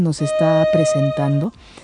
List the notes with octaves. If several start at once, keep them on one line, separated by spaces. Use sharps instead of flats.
D#5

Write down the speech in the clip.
nos está presentando.